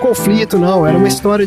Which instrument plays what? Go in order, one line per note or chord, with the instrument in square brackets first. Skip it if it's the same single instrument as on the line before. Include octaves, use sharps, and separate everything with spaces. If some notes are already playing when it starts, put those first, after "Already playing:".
Already playing: [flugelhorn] B4
[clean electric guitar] E3 A3 D4 G4
[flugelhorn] G4
[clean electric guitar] C3 G3 C4 F#4 B4